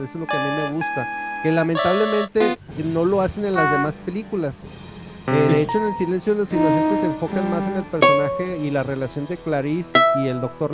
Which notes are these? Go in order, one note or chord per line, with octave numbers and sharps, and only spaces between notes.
D5 G#5
G#5
C#5 D5 E5
B3 F4
F#4
C3
A#5
D#4
G3
C#5
E5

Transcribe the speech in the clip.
Eso es lo que a mí me gusta. Que lamentablemente no lo hacen en las demás películas. Eh, de hecho, en El Silencio de los Inocentes se enfocan más en el personaje y la relación de Clarice y el Dr.